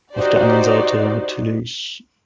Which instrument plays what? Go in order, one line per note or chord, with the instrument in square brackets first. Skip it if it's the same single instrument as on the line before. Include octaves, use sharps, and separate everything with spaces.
[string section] D#4 F#4 G4 C5 D5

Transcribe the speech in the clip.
Auf der anderen Seite natürlich